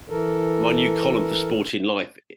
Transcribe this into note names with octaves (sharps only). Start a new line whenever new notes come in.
E3 A4 A#4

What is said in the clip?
my new column for Sporting Life